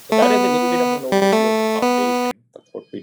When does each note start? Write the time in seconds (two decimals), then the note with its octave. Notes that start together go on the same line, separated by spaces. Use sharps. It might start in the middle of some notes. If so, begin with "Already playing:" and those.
0.12 A3
0.22 B3
1.12 G3
1.22 G3
1.33 A3
1.82 B3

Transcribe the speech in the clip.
So that is a little bit of an overview of the foundation of what we